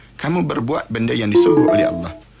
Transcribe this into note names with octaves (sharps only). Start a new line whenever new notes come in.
F4
A4
D#4
E5